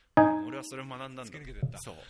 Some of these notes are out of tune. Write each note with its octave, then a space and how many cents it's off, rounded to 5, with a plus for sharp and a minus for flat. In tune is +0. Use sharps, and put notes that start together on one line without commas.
D#4 +0 G#5 +0